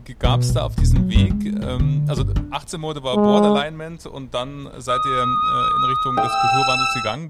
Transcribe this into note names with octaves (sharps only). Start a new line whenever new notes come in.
B2
A1
D#1
F#3
G2
G#3
E1
D3
G1
D4
G#3
D#6
G5 E6